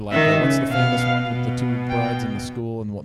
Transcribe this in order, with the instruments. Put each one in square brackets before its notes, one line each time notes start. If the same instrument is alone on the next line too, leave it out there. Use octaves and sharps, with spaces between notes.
[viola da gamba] D#3 [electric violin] E5
[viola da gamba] C#3
[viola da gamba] B2 [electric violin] F5
[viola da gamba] B2
[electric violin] G5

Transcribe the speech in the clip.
Like, uh, what's the famous one with the two broads in the school and what